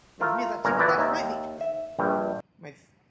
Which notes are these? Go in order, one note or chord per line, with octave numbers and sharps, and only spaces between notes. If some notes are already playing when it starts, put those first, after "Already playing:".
A3 E4 F4 A#4
G1 A#2 A#4 C#5 A#5
E3 F3 E4 F#4 B4 D5
D#2 D#3 E5 A#5
E5
A#1 G2 G3